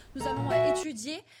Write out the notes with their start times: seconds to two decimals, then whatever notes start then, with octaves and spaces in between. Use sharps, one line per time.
0.20 D2 A4 A#5
0.36 A#2 F#3
0.50 F#4 E5 G#5